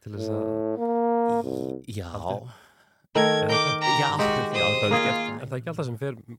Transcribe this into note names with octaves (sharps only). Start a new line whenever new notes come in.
A2
A#3
C2
D#3 A3 A#4 G#6
A#4 D6 G6
G4 A#5
G#3 F#4 G4
C5 D#6
A#3 F4 G#4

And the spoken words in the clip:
til þess að, já, Haldið- eða hvað? já, já, það getur gert það. En það er ekki alltaf sem fer